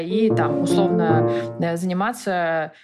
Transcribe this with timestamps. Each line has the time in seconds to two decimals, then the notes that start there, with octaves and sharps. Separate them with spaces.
0.10 A3
0.30 A#2
0.50 C#4
0.70 F3
0.89 A3
1.09 A#2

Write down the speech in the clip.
и там условно заниматься